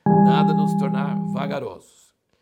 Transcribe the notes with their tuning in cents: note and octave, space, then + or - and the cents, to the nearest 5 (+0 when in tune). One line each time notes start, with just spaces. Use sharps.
E3 +0 G3 +20 G#5 +0